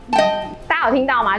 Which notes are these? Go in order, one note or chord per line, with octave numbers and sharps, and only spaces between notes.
D#5 G5 A5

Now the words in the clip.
嗯嗯，大家有听到吗？